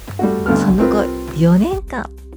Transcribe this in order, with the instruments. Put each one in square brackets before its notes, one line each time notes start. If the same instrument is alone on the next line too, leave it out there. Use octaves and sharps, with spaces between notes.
[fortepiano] G3 A3 F#4
D2 G2 A3 B3 A4 F6
C4 F4 A#4 B4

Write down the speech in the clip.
その後 4年間